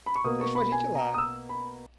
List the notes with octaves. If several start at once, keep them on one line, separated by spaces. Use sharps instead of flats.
B5
C#6
B2 A#3 D#6
C#6
B5
G#5
A#5
D#6
E6
B5